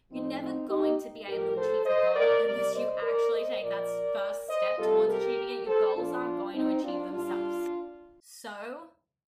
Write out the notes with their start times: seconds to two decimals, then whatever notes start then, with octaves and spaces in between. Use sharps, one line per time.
0.10 A2 F3 C4 D#4
0.40 C4 D#4
0.69 D#4 G4
1.27 A2 F3 G4 A#4
1.57 A4 C5
1.86 C5 D#5
2.15 A#4 D5
2.45 C3 G3 A#4 D5
2.74 C5 D#5
3.03 A#4 D5
3.32 C5 D#5
3.62 A#2 F3 A#4 D5
4.49 C5 D#5
4.78 C3 G3 F4 A4
5.08 G4 A#4
5.66 A4 C5
5.96 A#2 F3 D4 F4
6.54 C4 D#4
6.83 D4 F4
7.13 A#2 G3 D4 F4